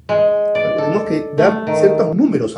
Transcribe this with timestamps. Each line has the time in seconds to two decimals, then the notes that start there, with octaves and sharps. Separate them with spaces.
0.09 G#3
0.55 D5
0.78 A4
1.38 A3
1.67 D#3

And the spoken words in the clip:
tenemos que dar ciertos números